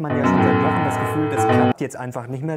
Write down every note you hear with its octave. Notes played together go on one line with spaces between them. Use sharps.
B2
F#2
A2
A2
B2